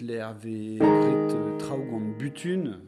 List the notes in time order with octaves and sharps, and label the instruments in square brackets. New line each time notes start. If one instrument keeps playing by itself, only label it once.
[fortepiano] D#3 G#3 A#5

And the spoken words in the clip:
ler ve gret trao gant butun